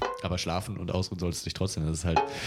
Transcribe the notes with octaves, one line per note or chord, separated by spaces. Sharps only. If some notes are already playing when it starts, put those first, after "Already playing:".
B4 C5
C#3 A4 G#5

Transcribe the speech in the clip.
aber schlafen und ausruhen solltest du dich trotzdem. Das ist halt